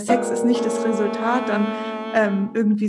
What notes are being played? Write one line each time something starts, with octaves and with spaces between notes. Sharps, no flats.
A#2 G3 G#3 B4 F5 F#5
A3 C#4